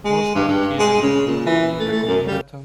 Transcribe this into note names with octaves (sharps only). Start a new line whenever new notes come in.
G#3
G2
G2
G#3
C#3
A#2
E3
A3
A3
F#2
G3